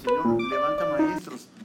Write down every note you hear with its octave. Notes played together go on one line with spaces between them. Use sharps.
B4
A#2
D6
D5
D5
D#4